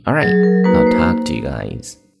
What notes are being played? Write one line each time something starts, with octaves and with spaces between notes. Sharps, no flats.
F#3 G#4
A#4
A#3 D#4 F#4 B4
C5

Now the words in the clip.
All right，I'll talk to you guys